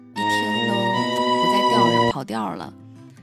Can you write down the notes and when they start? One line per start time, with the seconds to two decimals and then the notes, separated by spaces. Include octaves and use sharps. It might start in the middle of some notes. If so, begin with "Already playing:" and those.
0.16 G#2 A#5
0.55 A#2
0.94 B2 B5
1.71 A#2